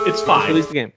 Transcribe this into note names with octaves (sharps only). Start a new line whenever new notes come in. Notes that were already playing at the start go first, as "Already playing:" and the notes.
Already playing: A3 G#4
D3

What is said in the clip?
It's Just fine. release the game.